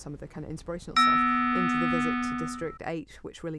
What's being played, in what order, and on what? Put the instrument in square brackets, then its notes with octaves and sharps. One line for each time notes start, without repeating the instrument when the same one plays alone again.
[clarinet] B3 [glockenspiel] E6 A#6 D7